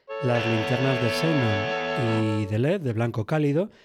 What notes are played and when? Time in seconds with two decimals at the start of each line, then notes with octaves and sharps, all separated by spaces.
0.10 A4 C#5
0.35 E2 B3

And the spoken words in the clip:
Las linternas de xenon y de LED de blanco cálido